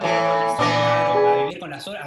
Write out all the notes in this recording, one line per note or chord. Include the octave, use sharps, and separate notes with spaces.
A2 E3
A#2 E3 B3 D4 D6 A#6
G#4 G#5